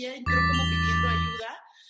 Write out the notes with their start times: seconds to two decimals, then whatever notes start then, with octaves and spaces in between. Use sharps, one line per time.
0.26 E2 C#4 D6 A6 B6
0.53 F7 G7